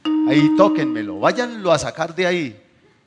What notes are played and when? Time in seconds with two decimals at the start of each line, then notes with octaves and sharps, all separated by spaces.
0.05 D#4
0.39 D#4